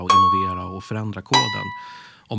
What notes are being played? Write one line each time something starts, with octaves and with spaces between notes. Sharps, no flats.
C#6
B5